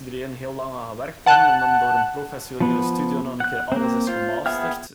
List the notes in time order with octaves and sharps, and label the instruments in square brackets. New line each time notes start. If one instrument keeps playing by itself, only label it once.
[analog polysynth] F#5 A5 F#6
[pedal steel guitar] F3 B3
F#5 F#6
A#3 C4
F4 C5
B3 G#4 E5 G5 F6